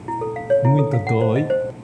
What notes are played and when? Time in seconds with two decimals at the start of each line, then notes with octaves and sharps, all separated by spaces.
0.08 E4
0.21 A4
0.36 F5
0.50 C#5
0.65 E4
0.79 A4
0.93 F5
1.07 F#5
1.21 C5
1.36 D#5
1.50 C5